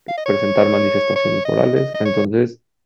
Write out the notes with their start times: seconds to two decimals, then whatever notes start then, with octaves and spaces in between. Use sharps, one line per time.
0.09 F5
0.18 D#5
0.26 C#5
1.16 C#5
1.45 D#5
1.76 D#5
1.94 D#5
2.06 C#5